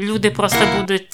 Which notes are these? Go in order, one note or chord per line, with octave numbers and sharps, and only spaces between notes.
C2 A#2
D2 E3 A#3 E4 A#4 F#5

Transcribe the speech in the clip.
люди просто будуть